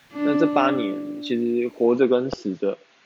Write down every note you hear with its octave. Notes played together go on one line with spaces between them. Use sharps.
D4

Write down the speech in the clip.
那这八年其实活着跟死的